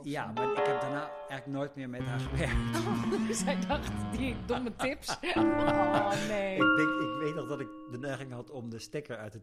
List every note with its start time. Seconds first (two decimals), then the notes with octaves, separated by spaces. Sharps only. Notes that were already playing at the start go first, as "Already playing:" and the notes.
0.24 A3
0.37 G#4 A4
0.57 F#3 F4 D5
2.00 C3
2.26 C2
2.47 A#2
2.79 A#2
3.05 A3
3.19 A3
3.40 F#3
3.72 B1
3.89 G#2
4.15 B1
5.36 A2 D4
6.58 D#4 C5 C#6 F6 F7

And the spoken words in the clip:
Of Ja, zo. maar ik heb daarna eigenlijk nooit meer met haar gewerkt. Zij dacht, die domme tips. Oh nee. Ik, denk, ik weet nog dat ik de neiging had om de stekker uit de